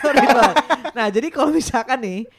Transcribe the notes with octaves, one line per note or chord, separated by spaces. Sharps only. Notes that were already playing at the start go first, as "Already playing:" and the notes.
G#4
A#3
B3